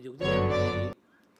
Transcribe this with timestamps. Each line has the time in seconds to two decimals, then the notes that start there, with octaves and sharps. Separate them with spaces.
0.21 G1 F#2 D3 F#3 B3 C#5
0.51 D5